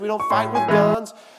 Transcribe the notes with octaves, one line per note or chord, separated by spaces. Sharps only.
C#6
A2 C6
G#5
E3 G#3